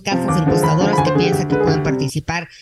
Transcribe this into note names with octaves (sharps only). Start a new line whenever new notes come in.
C3 F3
D#2 D6
D3 F3 G#3
D#2 B5
D3 F3 G#3
B5
D2 G#5
C5
D3 G#3 G#4
G4
D2
D3 G#3 B4
G#4
D2 G4
C3 G3